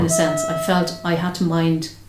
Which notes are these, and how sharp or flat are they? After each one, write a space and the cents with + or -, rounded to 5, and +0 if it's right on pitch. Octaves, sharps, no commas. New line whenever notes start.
E5 -25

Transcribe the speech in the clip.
in a sense. I felt I had to mind,